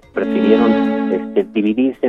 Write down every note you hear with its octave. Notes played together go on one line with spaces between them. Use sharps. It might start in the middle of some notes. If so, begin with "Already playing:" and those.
A3 C#4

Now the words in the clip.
prefirieron este, dividirse,